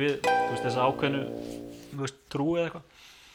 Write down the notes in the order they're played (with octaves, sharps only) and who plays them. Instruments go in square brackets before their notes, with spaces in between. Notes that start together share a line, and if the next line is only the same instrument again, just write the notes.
[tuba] A#1 [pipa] B4 G5